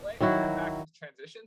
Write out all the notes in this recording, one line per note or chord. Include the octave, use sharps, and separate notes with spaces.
D#3 F#3 E4 F#4